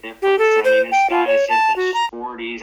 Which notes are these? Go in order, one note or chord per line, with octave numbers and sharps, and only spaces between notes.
G4
A4
C5
G5
F4
C#5
A5
F#4
A#5